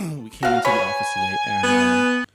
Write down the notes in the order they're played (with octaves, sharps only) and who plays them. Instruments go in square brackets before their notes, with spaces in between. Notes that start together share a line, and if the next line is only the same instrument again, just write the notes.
[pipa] F#4 F5
[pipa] B4 C#5 [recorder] G#5
[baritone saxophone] B3